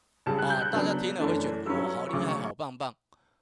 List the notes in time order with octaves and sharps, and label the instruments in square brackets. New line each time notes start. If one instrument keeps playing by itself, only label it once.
[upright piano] C#2 C#3 G3 A5
F#6
G6
F#6
C#3 F#3 B3 D4
F#2 E3 A3 D4
G2 F#3 C#4 E6
C#6
D2 C#3 F#3 D6
C#6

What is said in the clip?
啊！大家听了会觉得哇，好厉害，好棒棒。